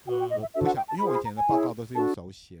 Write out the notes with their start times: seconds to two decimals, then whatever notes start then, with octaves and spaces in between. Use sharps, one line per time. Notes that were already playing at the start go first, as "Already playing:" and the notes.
0.07 F#4 B4 G5
0.20 G5
0.31 D#5
0.43 E5
0.54 D4 F#4 A4 C5 E5
0.66 F#5
0.78 G5
0.89 A5
1.00 F4 G#4 C5 B5
1.13 B5
1.24 A#5
1.36 G#5
1.48 E4 G#4 C#5
1.94 D4 F#4 A4 A5